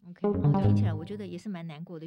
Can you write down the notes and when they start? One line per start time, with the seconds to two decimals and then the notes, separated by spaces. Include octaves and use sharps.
0.24 G#3
0.34 F#2
0.44 D3
0.54 G3
0.64 G#2